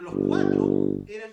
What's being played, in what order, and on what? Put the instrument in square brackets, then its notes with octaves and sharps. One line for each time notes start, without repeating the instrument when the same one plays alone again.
[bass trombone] G1